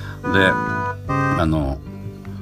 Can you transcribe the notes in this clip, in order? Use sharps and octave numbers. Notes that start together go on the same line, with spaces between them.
A1 B3 B4
C#3 G4 C5 D#5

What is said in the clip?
であの